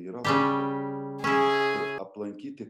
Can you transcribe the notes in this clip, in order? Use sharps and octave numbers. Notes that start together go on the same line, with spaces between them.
C#3 G3 G4
C#4 E4 G#4